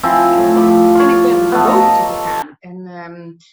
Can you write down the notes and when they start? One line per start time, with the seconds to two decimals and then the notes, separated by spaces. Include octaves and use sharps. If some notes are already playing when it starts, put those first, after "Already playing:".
0.03 F3 C4 E4 G#5
0.37 A2
0.56 F3 G4 B5
0.95 F4 C#5
1.52 A3 B3
1.65 A4 D#5 A5 A#5